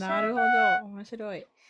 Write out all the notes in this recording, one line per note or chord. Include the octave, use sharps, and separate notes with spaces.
E5
F#5